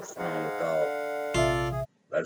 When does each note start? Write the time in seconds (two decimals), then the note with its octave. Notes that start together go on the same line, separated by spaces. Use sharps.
0.18 G#2 F5 F#5
0.81 D3
1.35 A#1 C3 F4 A4 D5 E5
1.72 G#4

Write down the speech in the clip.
کنان و داغ بر